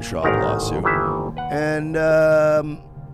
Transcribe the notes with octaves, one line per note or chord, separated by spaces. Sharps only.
A1 G#2 D#3 D4 A#4
G1 D#3 E3 E5
B4 F#5